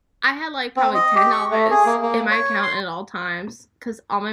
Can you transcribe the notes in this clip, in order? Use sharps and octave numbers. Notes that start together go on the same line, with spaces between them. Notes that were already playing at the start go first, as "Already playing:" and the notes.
C4
D#5
G4
C#6
A3
G#4
A#3
A#3
C#5
C6